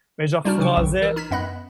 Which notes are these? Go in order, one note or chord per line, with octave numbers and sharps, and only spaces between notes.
C3 G3 D4 D#4 F#4 F6
C#3 F#3 G5 C#6
B1 F#2
E3 A#4
D#4 F6 G#6 B6 E7
F#2 B3 D#5 B5 F#6